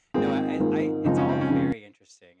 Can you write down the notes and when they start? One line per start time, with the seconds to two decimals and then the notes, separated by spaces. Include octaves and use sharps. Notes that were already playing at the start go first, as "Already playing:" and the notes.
0.14 G#2 D#3 A#3 C4 F4 G#4
0.60 G#2 D#3 A#3 F4 G#4
1.04 F#2 C#3 F3 G#3 C4 D#4
1.17 C#4
1.29 C4
1.41 C#4
1.49 C#3 F3 G#3 C4